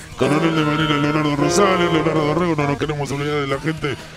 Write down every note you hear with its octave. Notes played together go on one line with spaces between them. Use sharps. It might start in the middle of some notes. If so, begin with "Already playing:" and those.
D3 F#3 G3 A3 G4
D3 A3 A4 A#4
E2 F3
B2 D3 D#3 F3 F#3
A#3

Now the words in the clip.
Coronel de Marina, Leonardo Rosales, Leonardo Dorrego, no nos queremos olvidar de la gente